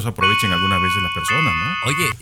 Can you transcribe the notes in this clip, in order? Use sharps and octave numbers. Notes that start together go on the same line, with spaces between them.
C#6 F#6 C#7 D#7 F#7
D#6 A6 C7 C#7 E7 G7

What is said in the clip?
se aprovechen algunas veces las personas, ¿no? Oye,